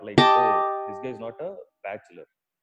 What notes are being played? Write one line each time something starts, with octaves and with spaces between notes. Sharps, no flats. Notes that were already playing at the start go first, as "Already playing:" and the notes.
G4 D#5 A5 D6